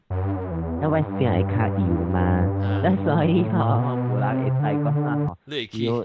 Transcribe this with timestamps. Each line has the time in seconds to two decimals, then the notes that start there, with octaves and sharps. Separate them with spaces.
0.10 F#2
0.23 G2
0.36 F#2
0.51 E2
0.79 F#2
1.02 A2
1.06 G2
2.96 G2
3.09 A2
3.21 G2
3.37 A2
3.79 B2
4.19 C3
4.60 D3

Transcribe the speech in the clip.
因為成會較油嘛，那所以吼，无人會使講啊吼，你會去